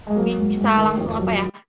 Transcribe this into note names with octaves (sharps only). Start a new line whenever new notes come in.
G#3
F#3 A#3
G#2
G#2
D#3
F2
F#3